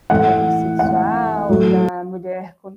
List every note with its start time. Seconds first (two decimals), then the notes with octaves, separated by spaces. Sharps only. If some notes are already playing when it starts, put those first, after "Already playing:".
0.10 A2 E3 A3 F#5
0.79 F#5
1.49 A2 F#3 A3